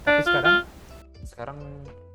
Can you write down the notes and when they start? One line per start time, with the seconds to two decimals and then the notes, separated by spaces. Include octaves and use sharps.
0.07 D4
0.26 F4
0.44 F4